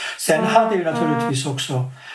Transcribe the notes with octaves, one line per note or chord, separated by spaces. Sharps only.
A3
A#3